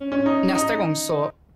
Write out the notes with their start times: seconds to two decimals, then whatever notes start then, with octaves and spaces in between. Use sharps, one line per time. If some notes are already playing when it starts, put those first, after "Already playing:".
Already playing: C#4
0.12 C#4
0.26 D#4
0.55 D#4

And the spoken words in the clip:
nästa gång så,